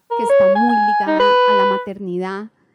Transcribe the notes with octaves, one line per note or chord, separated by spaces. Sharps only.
A#4
C#5
G#5
G#5
D#4
B4